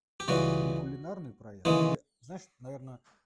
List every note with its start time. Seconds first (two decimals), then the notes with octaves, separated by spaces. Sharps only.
0.20 G4
0.28 C#2 C#3 E3 G3 F#4
1.65 D#2 C#3 E3 G#3 E4